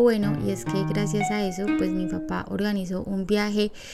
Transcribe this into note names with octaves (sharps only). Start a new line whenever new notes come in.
D3
A#2
D#3
F#5
D#4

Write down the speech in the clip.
bueno y es que gracias a eso pues mi papá organizó un viaje